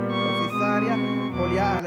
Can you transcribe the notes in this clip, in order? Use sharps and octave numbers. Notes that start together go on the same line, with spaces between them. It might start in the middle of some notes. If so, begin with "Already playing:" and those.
Already playing: A#2 G3 B3
C#6
B2 G#3 C4 D#6
C#6
E2 B2 F#3 D6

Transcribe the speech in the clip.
وفي الثانية قل يا أهل